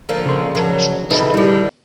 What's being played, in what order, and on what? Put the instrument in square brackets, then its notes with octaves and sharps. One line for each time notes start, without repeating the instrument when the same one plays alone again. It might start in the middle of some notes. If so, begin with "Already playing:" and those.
[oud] D3 F3 A#3
[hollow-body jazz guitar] C#3 C6
[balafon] F3 A#4 A5 [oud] F#3
[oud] E3 [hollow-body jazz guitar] D#4 A4 D#5 [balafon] G#4
[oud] D3 D#3 [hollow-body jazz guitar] G3 [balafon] E4 G4